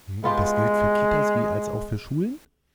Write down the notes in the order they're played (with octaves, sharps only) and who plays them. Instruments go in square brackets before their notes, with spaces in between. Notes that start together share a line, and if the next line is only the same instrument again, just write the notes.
[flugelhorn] G#3 [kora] B3 F4 G4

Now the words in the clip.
Hm, Das gilt für Kitas wie als auch für Schulen?